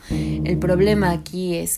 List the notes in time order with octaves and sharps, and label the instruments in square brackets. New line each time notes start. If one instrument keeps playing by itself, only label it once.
[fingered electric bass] D2 D#3